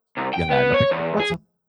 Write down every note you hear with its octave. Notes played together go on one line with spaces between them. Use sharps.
C2
G5
B3
C#5
E2
G#4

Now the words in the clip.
Ya nggak ada pakai WhatsApp.